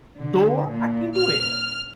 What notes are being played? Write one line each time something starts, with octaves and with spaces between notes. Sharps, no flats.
D3
A#2
F6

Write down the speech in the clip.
doa a quem doer.